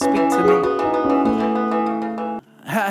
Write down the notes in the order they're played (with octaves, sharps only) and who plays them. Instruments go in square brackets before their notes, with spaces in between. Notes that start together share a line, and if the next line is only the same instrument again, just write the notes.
[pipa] E3 [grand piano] C#4
[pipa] E3
B3
[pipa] C#3 [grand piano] G#4
[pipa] B3 [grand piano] F#4
[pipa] E3 [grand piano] D#4
[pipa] B3
[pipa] E3 [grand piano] C#4
[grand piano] A3 [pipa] B3
[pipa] E3
B3
E3
C#3
C#3
E3